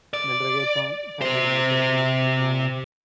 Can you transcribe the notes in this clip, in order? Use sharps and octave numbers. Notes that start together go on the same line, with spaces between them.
D5
C3 C5